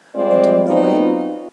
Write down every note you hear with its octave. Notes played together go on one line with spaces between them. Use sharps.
G3 G#3 C4 F4 C5 D5
F#3 B3 C4 D#4 F4